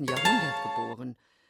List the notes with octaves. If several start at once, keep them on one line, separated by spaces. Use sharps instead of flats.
C#5
F5
A5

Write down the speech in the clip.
Jahrhundert geboren,